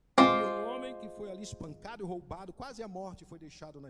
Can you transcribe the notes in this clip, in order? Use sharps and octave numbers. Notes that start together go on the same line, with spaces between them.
G#3 C4 F4 C5 C6 D6